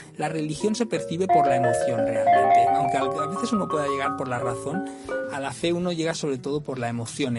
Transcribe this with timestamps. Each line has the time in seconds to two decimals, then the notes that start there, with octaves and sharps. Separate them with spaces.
0.26 A#4 C#5
0.60 F4
0.95 A#4 C#5
1.29 F4 F5
1.47 C#5
1.64 A#4 C#5 D#5
1.81 C#5
1.98 C#4 C#5
2.15 C#5
2.26 F5
2.33 G4 C#5 D#5
2.44 G5
2.50 F5
2.67 C#4 G5
2.85 G#5
3.01 G4 C#6
3.04 C#5
3.18 D#6
3.36 C#4 C#6
3.53 D#6
3.70 G4 C#5 C#6
3.88 C#6
4.05 C#4 D#6
4.39 G4 C#5
4.74 C#4
5.09 G#4 C5